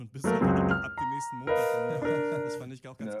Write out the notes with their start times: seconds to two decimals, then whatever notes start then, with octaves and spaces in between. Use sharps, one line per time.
0.24 F#3 A3 A#3 A#4
0.41 C#2 F#2 F#3 G#3 C4
0.71 F6
0.98 A#5
1.47 A#4 B4 D#5 F5
2.02 D4 A#4